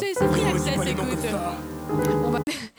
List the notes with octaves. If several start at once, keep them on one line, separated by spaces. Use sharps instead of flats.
B4
D#2 D3 G3 C5
D#2 D3 G#3 G#4
B4
G#4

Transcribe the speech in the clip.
c'est- c'est free access, écoute. On va...